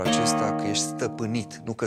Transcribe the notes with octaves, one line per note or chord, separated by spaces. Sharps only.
D#3 A#3 C#5 D#5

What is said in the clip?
acesta că ești stăpânit, nu că